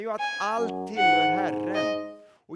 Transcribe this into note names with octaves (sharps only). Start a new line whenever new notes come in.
G#5
F#2
G#2 F#5
D#5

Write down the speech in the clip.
ju att allt tillhör Herren. Och